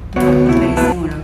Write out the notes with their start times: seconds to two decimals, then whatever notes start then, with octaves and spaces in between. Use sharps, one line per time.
0.16 D2 B3 F#4 C#5
0.45 C3 A3 E4
0.77 A#3 B3 F#4 B4 E5 A5